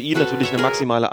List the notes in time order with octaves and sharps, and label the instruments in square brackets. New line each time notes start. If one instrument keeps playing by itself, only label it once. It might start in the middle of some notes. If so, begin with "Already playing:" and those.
[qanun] C4 F#4 A4 B4
C#5 E5
G#4 A#4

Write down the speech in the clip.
ihn natürlich eine maximale